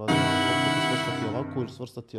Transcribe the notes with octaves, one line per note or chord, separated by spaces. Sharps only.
G2 C3 D#3 E4 F#5